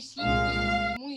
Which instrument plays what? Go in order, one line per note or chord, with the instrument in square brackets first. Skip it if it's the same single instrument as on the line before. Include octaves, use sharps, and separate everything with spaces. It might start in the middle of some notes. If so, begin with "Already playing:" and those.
[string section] C2 A#2 G#3 F5